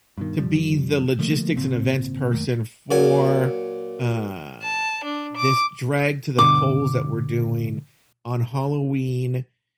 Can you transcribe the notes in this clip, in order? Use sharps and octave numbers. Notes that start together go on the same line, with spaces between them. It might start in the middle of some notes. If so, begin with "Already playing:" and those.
G2 B2 D#3
F#1 D3 F3 G3
D3 F3 A3 A#3
G#1 A#2 C#3 C4
F#2 D#3 A3 A#3
A#2 F#3 G#5
A5
D4
D6
G2 B2 D3 D6